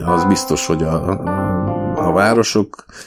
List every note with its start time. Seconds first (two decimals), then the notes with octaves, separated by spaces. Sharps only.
0.07 B3
0.17 C4
1.27 D4
1.37 C4
1.67 F3
1.97 D#3